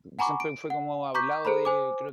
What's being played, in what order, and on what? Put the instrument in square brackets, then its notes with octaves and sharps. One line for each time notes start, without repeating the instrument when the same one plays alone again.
[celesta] F#5 G#5 A#5 B5 C#6 D6
D7
F#5
A#5 C#6 D6 G6 B6
G#4 A4 C5 A#5 B5
C5 G#5 D6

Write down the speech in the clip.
Siempre fue como hablado de, creo